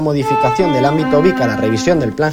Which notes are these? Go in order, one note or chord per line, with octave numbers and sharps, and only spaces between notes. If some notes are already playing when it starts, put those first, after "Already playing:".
A4
D4
C4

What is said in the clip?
modificación del ámbito BIC a la revisión del plan